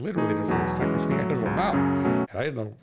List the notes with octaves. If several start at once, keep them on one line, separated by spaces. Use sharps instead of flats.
E3 A3 D#4 G#4
E2 B2 F#3 B3
E3 G#3 C#4 F#4 C#5
A2 F#3 A3
C#2 C#3 F#3
F#2 C#3 F#3 C#4
B2 F#3 A3 C#4